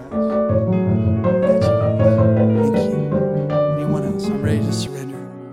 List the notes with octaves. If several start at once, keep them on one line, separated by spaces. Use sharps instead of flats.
A3 D5
A3 D5
A2 C#5
F#3
A2
A2
F#3 C5
A3 C#5
A2 D5
A2 D#5
A2 C#5
A2 C5
A3 B4
A3 A#4
G3 B4
D3
G3 C5
D3
D3 D5
D3
G3
G3
G#3
A2
F3